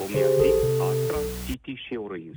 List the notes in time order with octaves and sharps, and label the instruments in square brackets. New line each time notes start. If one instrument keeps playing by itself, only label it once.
[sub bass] C#3 [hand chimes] G4 G#4 C5
[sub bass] A#1 [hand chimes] A4
[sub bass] C3
B1